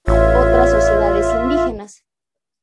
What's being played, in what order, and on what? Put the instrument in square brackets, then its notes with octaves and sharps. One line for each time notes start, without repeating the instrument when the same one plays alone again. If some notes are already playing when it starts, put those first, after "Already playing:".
[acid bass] A1 [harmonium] F4 E5 [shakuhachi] C#5